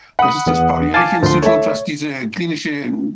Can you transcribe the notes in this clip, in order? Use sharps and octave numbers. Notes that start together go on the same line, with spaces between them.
F#5 B5 D#6
E2 B3
F5 G#5 A5 D6 A6
D2 F3 C6
A3 A4 C#5 E5